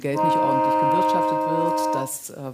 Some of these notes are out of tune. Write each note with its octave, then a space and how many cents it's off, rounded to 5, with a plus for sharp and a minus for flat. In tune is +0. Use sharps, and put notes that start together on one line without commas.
D#4 +0 C5 +0